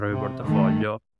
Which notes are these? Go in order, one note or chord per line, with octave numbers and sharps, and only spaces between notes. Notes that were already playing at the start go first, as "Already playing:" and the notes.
C3
D#3 A3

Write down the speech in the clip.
proprio portafoglio